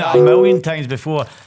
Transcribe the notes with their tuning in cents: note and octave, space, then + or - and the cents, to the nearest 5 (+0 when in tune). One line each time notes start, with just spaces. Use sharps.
F#4 +0 B4 +0